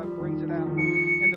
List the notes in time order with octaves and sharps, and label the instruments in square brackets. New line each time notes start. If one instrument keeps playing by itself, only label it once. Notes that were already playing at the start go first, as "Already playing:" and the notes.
Already playing: [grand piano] F3 G3
D#3
F3
D#3
[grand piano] F3 [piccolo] C#7